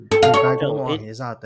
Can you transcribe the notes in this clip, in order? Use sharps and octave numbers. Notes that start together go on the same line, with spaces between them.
A4
F5
C#5